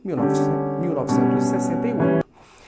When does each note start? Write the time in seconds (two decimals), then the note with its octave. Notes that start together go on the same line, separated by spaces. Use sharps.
0.17 D3 G3 C#4 G4
1.09 B2 G3 C#4
2.00 E3 G3 C#4